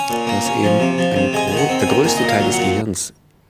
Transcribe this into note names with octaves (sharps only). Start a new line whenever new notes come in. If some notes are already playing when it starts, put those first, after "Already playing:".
Already playing: C#4 G#5
A#2
A#3
C#4
F3
C3
F3
C3
G#3 G#5
D#3 G#5
F#5
C4
G#5
D#3
A#2 G#5
D#5
A#2
F5
F#3
F#5
A#2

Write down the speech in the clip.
dass eben ein der größte Teil des Gehirns